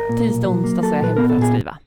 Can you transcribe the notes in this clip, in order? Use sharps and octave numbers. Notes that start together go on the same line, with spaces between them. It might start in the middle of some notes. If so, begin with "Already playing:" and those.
Already playing: A#4
A#2
B1
F#3
A#3
F#3 A4
A#2 B4
B3 A#4
A4
A#2 G#4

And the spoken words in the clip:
Eller? tisdag och onsdag så är jag hemma för att skriva.